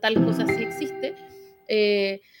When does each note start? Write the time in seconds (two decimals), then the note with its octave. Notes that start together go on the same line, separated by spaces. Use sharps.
0.16 C3 E3 F3
0.48 G4 C7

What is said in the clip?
tal cosa sí existe. Eh,